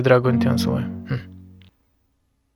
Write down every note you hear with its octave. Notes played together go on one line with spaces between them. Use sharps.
F#2 A#3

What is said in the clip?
dragul întinsului. Hm.